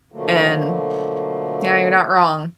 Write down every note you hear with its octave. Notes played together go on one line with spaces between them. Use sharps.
B2 D3 F3 F#3 A3 A#3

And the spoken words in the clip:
And yeah, you're not wrong.